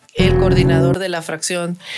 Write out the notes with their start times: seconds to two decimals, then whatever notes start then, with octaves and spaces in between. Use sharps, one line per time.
0.19 E1 F#3
0.50 C#3